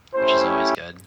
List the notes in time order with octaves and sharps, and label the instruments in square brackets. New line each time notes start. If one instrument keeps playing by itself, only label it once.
[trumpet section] A3 C#4 E4 G4 C5